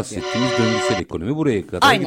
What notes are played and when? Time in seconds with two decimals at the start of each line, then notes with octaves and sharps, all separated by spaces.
0.15 F#4 D5 B5 C6 F6 B6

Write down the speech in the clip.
Bahsettiğimiz döngüsel ekonomi buraya kadar Aynen.